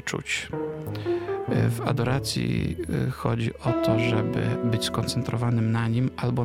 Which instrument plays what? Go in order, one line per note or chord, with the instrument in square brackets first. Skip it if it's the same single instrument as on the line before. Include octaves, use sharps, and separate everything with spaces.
[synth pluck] D#3
G#2
F4
G4
A#2
D3
A2
E2
[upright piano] E4
[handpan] F#3 B3